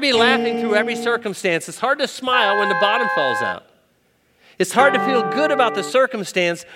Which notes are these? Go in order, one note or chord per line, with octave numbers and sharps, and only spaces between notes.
D3 A#3
C5 G#5
D3 G3 F#4 G4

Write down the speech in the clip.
be laughing through every circumstance. It's hard to smile when the bottom falls out. It's hard to feel good about the circumstance